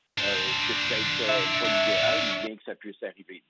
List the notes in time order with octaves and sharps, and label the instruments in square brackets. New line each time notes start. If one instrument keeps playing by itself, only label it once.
[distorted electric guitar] D4 C5
[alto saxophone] E5
[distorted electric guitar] D4 C#5